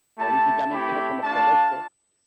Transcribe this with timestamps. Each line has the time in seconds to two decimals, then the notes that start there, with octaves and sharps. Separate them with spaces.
0.18 A3 E4 G4 A5
0.71 A3 C4 E4 G4 B5
1.23 A3 D4 F4 A5